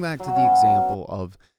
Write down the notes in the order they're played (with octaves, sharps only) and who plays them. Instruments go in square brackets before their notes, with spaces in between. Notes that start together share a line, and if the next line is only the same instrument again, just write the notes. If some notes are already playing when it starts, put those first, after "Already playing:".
[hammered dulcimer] F#3
F#4
C#4
B3